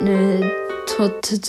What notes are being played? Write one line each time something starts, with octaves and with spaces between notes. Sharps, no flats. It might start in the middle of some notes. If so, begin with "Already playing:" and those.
Already playing: G4 A4
C5
D#5
F#4
A4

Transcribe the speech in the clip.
eine Tot